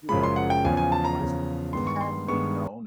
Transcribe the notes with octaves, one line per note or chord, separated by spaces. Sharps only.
F#1 F#2 C#3 F3 G#3 B5
C6
F#5
G5
E2 C#3 F3 G#5
G#5
A5
A#5
E2 C#3 F3
G2 D#3 G#3 B3 C6
C#6
C6
G2 D#3 G#3 B3 C#6